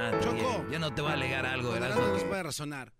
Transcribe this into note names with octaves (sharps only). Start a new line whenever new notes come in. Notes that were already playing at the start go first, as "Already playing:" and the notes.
Already playing: F#2 B4 C#5
F#2 E3 A4
F#2 E3
F#2 E3 B4